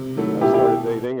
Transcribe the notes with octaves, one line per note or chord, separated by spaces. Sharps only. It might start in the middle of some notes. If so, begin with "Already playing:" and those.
Already playing: C3
D#3 F#3 A3 E4
B2 E4 G4
E4 G4